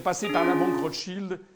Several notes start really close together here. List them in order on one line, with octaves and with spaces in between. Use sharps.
G#4 D4 D5 F4 C#4